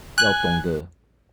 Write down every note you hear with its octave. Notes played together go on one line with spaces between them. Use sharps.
G#5 F#6